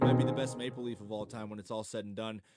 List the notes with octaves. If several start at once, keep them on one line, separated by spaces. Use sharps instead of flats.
B2 D#3 C4 G#4 A#4